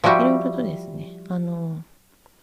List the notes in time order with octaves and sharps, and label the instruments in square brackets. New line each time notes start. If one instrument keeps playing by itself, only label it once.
[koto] F3 G3 E4 F#4 G4